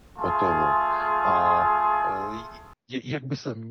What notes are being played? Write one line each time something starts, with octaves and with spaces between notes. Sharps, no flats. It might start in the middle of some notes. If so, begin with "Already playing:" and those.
A3 F4 G#4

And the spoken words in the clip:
hotovo. A uh, jak by se